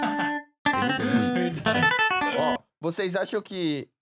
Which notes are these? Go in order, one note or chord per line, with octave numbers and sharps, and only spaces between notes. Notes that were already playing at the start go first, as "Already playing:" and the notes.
Already playing: D4
D4
C4
B3
C4
B3
A3
B3
A4
B4
A4
F#4
D4
B3